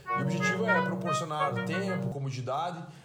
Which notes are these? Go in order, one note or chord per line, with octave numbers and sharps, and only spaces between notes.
A#2 F#3 F#4
G#4
A#4
B4
D#5
A#2 F#3 C#5
A#4
F#4
G#4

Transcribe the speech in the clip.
E o objetivo é proporcionar tempo, comodidade